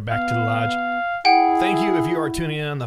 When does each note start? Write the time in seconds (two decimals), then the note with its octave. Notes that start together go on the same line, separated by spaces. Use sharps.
0.11 B3 F5
1.25 E4 G#4 F#5 G5